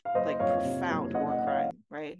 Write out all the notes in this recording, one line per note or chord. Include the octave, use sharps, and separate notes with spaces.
F5
F#1 C5 D#5
F2 C#5 F5
C3
F#1
C#3 D#5 F#5
D#5 F#5
C#3
C#5 F5